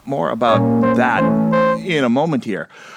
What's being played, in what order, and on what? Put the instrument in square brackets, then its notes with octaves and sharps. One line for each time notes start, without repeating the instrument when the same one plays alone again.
[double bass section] A#2 G3 A#3 C#4 [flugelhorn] C#5
[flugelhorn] C5
[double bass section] E3 A3 C#4 [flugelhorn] C5
[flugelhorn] C5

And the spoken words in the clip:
More about that in a moment here.